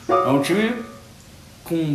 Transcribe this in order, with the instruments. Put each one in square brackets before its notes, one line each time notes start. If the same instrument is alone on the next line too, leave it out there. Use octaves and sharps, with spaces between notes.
[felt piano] F#4 C#5 F5 D6 D#6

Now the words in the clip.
é um time com